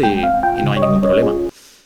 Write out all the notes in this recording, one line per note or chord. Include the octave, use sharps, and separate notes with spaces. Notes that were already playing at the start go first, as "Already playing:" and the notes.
G#3 G5
C4 F5
F4 G5
C#3
C#5
G3 D#5
C#4 C#5
F4 G#4